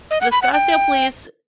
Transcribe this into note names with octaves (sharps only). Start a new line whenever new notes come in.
D#5
F#5
B5
F#5
G5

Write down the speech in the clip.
the Scottsdale police